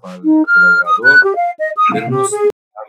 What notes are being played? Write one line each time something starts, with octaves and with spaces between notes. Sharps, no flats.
D#4
F6
D#6
F#6
G4
F5
D#5
D#6
F5
G4
G#4